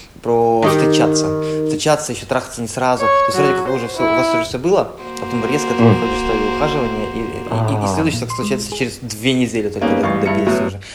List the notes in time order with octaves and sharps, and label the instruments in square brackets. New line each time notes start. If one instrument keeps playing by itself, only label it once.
[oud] D#3 D#4 G4
[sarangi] C#5
F#3
C5
E4
[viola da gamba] A#3 F#4 C5
[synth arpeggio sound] A#2
C6
G#3
A#1
G#4
[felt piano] G3 A#3 B3 C#4 D#4
A1 G2 F5 C#6
G2 E4 C#7
A2 F#3 B3 E4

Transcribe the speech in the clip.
про встречаться. Встречаться, еще трахаться не сразу. То есть вроде как вы уже все, у вас уже все было, а потом резко ты mm. переходишь в стадию ухаживания, и, и, и, и следующий секс случается через две недели только, когда ты добился уже.